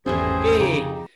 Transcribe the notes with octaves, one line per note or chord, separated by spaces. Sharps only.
G#1 E2 A2 E3 G3 C#4 G#4 C5
F2 C#3 D#4 G4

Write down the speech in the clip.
Okay.